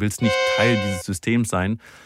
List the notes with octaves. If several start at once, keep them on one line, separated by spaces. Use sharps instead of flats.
C5 F#5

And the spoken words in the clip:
willst nicht Teil dieses Systems sein.